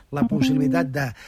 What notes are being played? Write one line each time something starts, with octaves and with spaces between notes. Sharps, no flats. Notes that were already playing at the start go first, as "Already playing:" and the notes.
A#3
G#3
C4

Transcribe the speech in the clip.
la possibilitat de